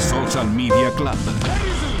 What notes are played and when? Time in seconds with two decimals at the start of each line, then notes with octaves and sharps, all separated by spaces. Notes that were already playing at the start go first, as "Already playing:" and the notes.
Already playing: G#1 F#2 F3
0.70 C5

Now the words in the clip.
Social Media Club.